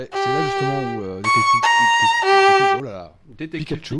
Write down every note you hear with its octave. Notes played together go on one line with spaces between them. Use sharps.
G4
C#6
A#5
G4